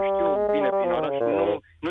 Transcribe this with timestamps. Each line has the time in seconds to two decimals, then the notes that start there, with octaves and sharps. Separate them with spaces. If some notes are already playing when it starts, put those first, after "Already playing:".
Already playing: G3
0.36 G#3
0.48 G#3
0.61 G3
0.72 G3
0.84 F3
0.97 D#3
1.08 C#3
1.20 A#2
1.32 G2
1.45 G#2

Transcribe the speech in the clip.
știu, vine prin oraș, nu, nu